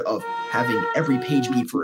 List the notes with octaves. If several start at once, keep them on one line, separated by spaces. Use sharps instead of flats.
A#4
F#4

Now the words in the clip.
of having every page be for